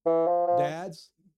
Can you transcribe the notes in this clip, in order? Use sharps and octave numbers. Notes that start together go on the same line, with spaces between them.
E3
F3
F3